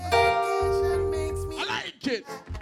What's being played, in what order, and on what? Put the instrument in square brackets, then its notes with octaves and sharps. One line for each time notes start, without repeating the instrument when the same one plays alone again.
[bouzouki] G4 A#4 F5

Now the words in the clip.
Medication makes me I like it.